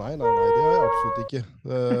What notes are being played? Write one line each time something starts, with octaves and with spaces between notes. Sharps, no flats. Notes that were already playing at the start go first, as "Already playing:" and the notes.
A#4
C#5